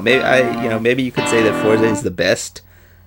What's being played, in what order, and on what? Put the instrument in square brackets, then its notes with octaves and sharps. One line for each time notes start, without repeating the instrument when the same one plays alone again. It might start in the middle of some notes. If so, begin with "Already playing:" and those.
[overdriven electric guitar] A#2 F5
[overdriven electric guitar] B2 E3 [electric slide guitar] D4